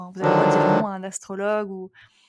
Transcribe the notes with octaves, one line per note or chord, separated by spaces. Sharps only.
D3 D#3 F3 F#3 D4